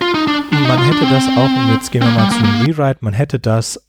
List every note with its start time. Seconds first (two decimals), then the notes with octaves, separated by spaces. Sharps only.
0.02 F4
0.14 D#4
0.27 D4
0.53 D4
0.65 D#4
0.78 F4
0.92 D4
1.03 C4
2.02 C4
2.06 A#3
2.18 G3
2.31 A#3
2.44 A#3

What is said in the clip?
Man hätte das auch, und jetzt gehen wir mal zu einem Rewrite, man hätte das